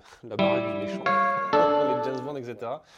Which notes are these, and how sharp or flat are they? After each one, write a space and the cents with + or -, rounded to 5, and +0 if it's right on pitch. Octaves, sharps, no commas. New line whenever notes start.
G3 +0 E4 +0
C#5 -15 F5 +0
D4 +0 A4 -10